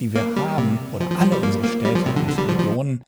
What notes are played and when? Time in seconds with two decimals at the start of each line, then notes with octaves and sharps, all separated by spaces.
0.16 A#3
0.36 G3
0.58 C3
1.00 F3
1.11 F3
1.21 F3
1.32 G3
1.43 A#3
1.64 A#3
1.85 G3
1.95 F3
2.06 C3
2.16 D3
2.27 D3
2.38 G3
2.49 F3
2.59 F3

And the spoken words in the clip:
die wir haben, oder alle unsere Städte und Regionen